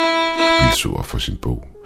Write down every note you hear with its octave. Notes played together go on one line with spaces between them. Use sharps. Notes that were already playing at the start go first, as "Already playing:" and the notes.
Already playing: E4
E4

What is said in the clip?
Bill så op for sin bog,